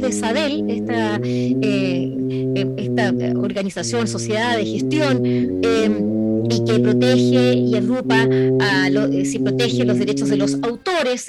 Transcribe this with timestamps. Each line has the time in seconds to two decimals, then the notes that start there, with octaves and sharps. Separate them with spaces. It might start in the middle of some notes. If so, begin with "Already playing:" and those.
Already playing: G#2
0.50 G#2
0.83 A2
1.15 B2
1.48 C3
2.14 C3
2.79 B2
3.12 B2
3.78 A#2
4.43 A2
4.76 C3
5.08 B2
5.41 F#2
5.74 G#2
6.07 A2
6.40 A#2
6.72 B2
8.04 C3
8.69 C#3
9.35 C3
9.68 B2
10.01 C#3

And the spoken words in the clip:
de SADEL, esta, eh, esta organización, sociedad de gestión, y que protege y agrupa, a eh, si protege los derechos de los autores,